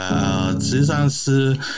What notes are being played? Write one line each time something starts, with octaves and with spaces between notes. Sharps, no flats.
F2 A2 D3 F3 G#3 C#4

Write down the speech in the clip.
呃，实际上是